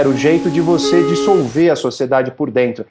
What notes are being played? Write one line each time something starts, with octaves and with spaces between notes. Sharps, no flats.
C#4
G#4